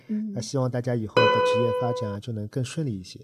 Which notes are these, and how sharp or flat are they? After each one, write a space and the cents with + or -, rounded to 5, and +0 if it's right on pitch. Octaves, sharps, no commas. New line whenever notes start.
B4 +20